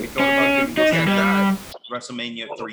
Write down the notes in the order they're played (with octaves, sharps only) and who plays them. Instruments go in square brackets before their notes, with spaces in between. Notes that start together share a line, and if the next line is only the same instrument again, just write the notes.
[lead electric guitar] C#4
D#4
E3
G3